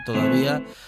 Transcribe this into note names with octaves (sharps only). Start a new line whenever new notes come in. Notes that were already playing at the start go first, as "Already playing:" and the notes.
Already playing: G#5
E3 A3 C4